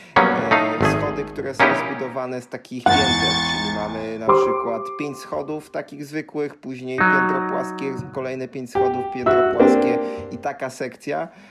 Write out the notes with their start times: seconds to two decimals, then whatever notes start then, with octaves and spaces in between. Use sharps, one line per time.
0.16 F#3 G3 A#3 B3 C#4
0.51 A3 D#4 F5
0.81 G#1 A3 G#4
1.60 A#3 C#4 D#4 E4 G4
2.86 G#1 E2 F#5 C#6 A6
4.27 G4 C5 C6 D6
6.98 F#3 D#4
8.75 G4
9.26 F#4 E5 E6
9.60 A#3 C4 D4 G4